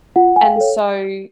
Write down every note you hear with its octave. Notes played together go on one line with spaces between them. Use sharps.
F4 F#5
G#5
F5 G5
A4 C#5